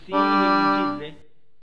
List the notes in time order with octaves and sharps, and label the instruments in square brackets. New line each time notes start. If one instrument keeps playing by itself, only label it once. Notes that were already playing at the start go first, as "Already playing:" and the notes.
[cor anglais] G3 [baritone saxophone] D4